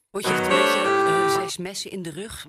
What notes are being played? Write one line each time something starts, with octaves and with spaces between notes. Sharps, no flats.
B2 D#3 F#3
G3 A3 D4 G4 C5 C#5
A2 G4